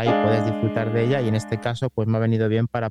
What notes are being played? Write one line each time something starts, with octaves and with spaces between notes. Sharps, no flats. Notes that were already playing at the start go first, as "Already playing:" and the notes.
G#3 D4 G#4 F5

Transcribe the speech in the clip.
ahí puedas disfrutar de ella y en este caso pues me ha venido bien para